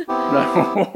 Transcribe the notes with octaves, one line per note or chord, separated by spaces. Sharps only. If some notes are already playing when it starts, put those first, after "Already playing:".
B3 C4 E4 G4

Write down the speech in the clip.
然后